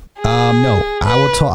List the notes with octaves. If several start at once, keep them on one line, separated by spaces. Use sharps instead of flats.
G#4
B4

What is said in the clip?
um, no. I will talk.